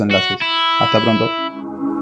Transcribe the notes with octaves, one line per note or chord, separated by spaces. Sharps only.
F#4
E4